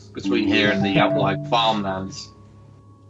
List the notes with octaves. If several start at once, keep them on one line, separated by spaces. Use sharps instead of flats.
G3 D4
E4
D4
G4
G3 E5
G5
D4
E5
D3 E5